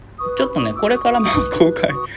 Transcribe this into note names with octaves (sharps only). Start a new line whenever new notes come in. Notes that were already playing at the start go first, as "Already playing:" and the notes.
B4 C#6 D#6
B5 C#6
C#4
C#6 D#6
F#4 D6 E6
C#6 D#6
F#4
C#6 D#6
B4
B4
F#4 C#6 D#6